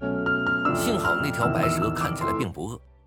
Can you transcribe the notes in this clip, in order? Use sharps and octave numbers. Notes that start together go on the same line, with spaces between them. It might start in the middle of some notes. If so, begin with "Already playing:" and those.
Already playing: B2 F#3 A3 C#4 F6
F6
F6
F2 C3 F3 A3 D4 E6
F6
E2 C3 D#3 E6
E6
E6
D6
E3 A3 C6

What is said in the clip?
幸好那条白蛇看起来并不饿，